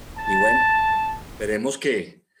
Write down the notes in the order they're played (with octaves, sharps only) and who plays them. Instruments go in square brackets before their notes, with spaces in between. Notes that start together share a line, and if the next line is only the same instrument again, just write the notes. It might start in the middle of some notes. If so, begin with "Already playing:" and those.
[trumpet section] A5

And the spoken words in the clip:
Y bueno, esperemos que